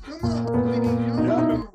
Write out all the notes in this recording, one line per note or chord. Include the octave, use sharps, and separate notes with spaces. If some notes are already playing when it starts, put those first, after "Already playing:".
A#2
A#3
A#2 B3
B3
A#3
A#2 B3
B2 D#4
E4
D#4